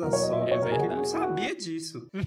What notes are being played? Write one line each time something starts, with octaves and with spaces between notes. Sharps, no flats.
E2 B2 F#3 A#3 A#4
C#5
D#5
E5
D#5
C#5
A#4
G#4
F#4
G#4
E4
F#4